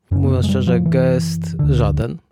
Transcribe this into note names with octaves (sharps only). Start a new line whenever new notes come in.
F#2 C#3 C#4
B3
C4
G#3
G3
F3
E3
D2 D3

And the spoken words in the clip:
Mówiąc szczerze, gest żaden.